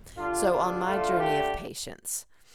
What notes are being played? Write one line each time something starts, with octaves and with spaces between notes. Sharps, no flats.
D3 G3 D4 F4
F4
D3 A3 D4 F4
G4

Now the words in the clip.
So, on my journey of patience,